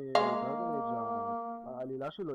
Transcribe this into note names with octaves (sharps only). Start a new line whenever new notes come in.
G#3 A#3 D#5 F5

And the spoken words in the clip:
דרגון אייג' העלילה שלו